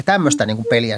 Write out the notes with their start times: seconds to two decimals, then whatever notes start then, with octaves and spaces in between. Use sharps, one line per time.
0.23 D4
0.65 A#4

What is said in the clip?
tämmöistä niin peliä